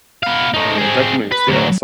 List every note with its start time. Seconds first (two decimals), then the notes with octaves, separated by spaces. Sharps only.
0.23 B3 F5
0.54 A3 D#4
0.78 C4 G#4
1.32 B4
1.48 D2 F#3